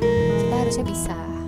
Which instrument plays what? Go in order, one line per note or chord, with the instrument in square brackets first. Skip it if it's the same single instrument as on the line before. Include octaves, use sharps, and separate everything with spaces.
[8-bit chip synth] B2 F3 G#3 [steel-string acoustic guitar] A#4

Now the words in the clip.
kita harusnya bisa